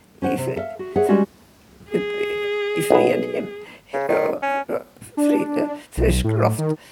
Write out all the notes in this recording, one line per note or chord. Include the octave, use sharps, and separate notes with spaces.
C#4 C5 F#5
C3
A4 E5 F5
F#4
G#4 C#5 E5 F#5
G3 G#3 C#4 F#4
G#4
B1 B3
C#3
D#3
C#4
D4
B1
A2
D#3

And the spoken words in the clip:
í, upp í, í frían heim frí, frisk loft